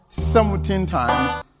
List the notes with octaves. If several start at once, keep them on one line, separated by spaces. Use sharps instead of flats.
D#2
B3 D4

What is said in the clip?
17 times